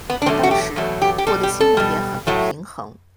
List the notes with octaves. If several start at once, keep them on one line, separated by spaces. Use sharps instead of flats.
B3
D4
E2 B2 F#3 A3 C4
F#4
G4
E2 B2 F#3 A3
G4
G4
B2 G3 A4
G4
A4
B2 G3
A2 F#3 A3